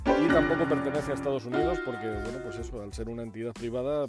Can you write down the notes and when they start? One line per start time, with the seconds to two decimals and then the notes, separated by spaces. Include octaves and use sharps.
0.06 C#4 D4 G4 B4 C5
0.28 F1 C#4 D4 F4 F#6 A#6
1.52 D#4 F4 F#4